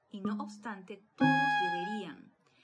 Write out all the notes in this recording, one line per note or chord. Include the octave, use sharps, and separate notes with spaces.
G#3
D#3 C4 G#5